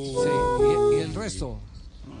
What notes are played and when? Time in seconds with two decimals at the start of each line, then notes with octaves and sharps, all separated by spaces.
0.15 F2 D3 G3 B4
0.59 G#4